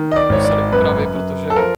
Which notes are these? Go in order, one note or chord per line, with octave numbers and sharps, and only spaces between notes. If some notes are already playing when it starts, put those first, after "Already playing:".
Already playing: D#3
D#5
D5
G#1 C#5
D5
F#2 B4
F#2
A4
F3 A#4